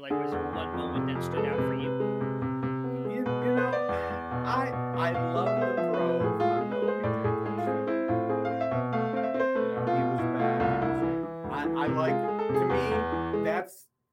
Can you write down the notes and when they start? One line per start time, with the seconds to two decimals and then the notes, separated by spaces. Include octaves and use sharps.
0.10 D3 G#4
0.32 E2
0.53 E2
0.73 F2
0.95 C3
1.15 F2
1.32 B4
1.37 G#3 A4
1.52 B4
1.58 C3
1.79 C3 B4
2.00 G#3
2.21 C3
2.42 C3
2.63 C3
2.84 B3
3.05 G#3
3.26 B2 B4
3.42 B4
3.47 B3
3.57 C5
3.68 B3 D5
3.89 E2
4.10 E2
4.31 B2
4.52 B3
4.72 B2
4.93 B2
5.14 B2 F5
5.35 G#3
5.46 E5
5.56 B3 C5
5.77 F3 E5
5.94 B4
5.99 F3
6.09 B4
6.20 A2 G#4
6.40 G#3 F4
6.57 G#3 G#4
6.72 B4
6.82 G#3
6.88 C5
7.03 A2 D5
7.24 A2 G#4
7.45 G#3 G#4
7.57 F4
7.67 C4 G#4
7.87 C4 E4
8.08 A2 F4
8.29 C4 G#4
8.45 F5
8.50 C4
8.61 E5
8.71 B2
8.93 A3 F5
9.13 C4 F5
9.23 E5
9.34 C4
9.39 C5
9.55 A3 B4
9.77 B2
9.87 F4
9.98 B2
10.18 B2 E4
10.39 A3 F4
10.60 C2 F4
10.81 D2 E4
11.02 E3
11.23 E3
11.44 D2
11.65 E3
11.87 C3
12.07 G#3 F4
12.23 G#3 G#4
12.39 A4
12.49 C3
12.54 G#4
12.70 E2 B4
12.91 E2
13.12 E3
13.33 G#3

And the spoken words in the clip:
Like, was there one moment that stood out for you? You, you know, I I love the throw on the OBJ touchdown. Uh, you, you know, he was back. It was I, I like to me that's